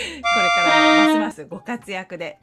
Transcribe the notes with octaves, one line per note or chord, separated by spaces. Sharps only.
F5 D6
D#4